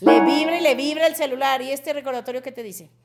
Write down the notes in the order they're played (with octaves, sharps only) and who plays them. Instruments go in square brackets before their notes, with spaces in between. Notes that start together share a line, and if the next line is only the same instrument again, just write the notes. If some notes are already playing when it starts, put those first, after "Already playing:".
[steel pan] D#4 E4 C#5 F#5 G#5 B5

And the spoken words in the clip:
Le vibra y le vibra el celular. ¿Y este recordatorio qué te dice?